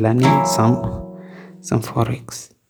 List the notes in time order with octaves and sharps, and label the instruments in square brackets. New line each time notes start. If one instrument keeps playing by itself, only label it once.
[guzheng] E3 F#3 A#3 E4